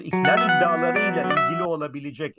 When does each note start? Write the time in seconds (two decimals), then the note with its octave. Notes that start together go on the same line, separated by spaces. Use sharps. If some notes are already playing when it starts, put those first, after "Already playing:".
0.13 F#3
0.25 F#5
0.37 B3 E5
0.49 F#5
0.68 B3
0.95 F#3 D5
1.24 F#3
1.30 D5
1.37 E5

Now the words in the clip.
ihlal iddialarıyla ilgili olabilecek